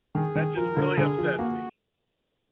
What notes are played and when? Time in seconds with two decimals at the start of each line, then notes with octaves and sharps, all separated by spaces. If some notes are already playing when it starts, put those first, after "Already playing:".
0.15 D#3 G#4
0.35 D#3
0.56 F3 A#4
0.77 D3
0.97 D3 G#4
1.18 F3
1.39 A#3 F#4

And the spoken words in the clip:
that just really upsets me.